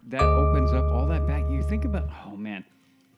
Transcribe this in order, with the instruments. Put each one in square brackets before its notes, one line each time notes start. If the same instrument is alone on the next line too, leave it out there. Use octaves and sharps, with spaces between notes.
[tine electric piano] D2 G#4 D#5 D6